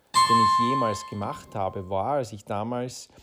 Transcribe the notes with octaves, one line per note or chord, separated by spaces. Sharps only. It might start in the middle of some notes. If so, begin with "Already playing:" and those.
A5 C6 C#6